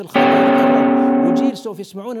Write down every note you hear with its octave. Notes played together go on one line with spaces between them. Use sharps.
B3 C#4 G4 A4 C#5 G5